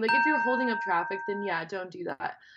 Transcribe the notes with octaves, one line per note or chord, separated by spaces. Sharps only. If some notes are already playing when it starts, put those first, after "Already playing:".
A#5 G6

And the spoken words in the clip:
Like if you're holding up traffic, then yeah, don't do that.